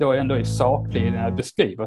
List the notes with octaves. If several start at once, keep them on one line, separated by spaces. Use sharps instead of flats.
A1
F#2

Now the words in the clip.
jag ändå är saklig när jag beskriver